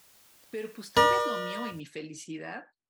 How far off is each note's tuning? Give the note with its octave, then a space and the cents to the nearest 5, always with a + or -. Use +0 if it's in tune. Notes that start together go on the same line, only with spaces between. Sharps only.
A#4 +45 D5 +35 A#5 +45